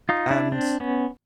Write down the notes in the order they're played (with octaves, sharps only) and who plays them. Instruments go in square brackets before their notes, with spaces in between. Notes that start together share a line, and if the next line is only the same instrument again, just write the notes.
[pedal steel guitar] D#4 F4
D4 E4
C4 D4
B3 C#4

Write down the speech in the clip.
And